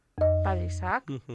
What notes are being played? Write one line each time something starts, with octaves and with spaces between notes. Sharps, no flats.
F2 D#5